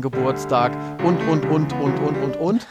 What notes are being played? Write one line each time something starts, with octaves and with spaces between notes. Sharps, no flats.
D2 D3 G3
D2 D3
C#2 C#3 E3 F#3
G3
A3
G3
C#2 C#3 E3 G3
B3
C#2 C#3 E3 F#3
F#3
G3
D4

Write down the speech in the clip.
Geburtstag und, und, und, und, und, und, und.